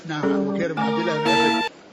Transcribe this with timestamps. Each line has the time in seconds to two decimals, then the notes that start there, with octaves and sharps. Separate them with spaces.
0.23 G3 C#4 G#4 A4
0.77 A3 A#4 G#5 D6
1.25 A#3 E4 A5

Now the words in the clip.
نعم بكير بن عبد الله بن الأشج